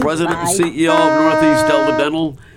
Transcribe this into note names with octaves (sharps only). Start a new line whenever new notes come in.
D#4